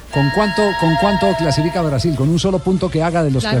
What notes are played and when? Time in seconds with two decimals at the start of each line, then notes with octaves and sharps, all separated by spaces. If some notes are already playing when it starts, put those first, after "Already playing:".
0.12 E5 A#5 F6 G#6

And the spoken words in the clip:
¿Con cuánto, ¿Con cuánto clasifica Brasil? Con un solo punto que haga de los Claro.